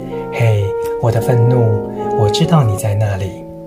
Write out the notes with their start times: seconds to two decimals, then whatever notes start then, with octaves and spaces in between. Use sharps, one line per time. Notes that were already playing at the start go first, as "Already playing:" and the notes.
Already playing: C3 F#3 C4
0.11 A#4
0.57 A#4
1.04 A#2 G#3 C4 A#4
1.96 G#4
2.42 F#4